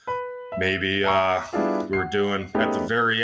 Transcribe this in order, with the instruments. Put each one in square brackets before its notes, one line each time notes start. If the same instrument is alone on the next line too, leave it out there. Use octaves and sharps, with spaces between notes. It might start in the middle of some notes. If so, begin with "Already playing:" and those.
[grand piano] B4 B5
E5
E5 G#5 A#5 C#6
G3 B3 D4 E4 F4 G#4
F#5 C7
A3 B3 C#4 D#4 G4 G#4